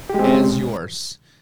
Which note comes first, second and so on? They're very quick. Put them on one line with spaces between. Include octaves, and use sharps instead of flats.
G4 G#3 C4 C#4